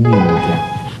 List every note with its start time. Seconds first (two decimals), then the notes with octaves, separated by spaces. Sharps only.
0.05 G#4
0.13 B4
0.21 G5
0.29 G#4
0.37 G#5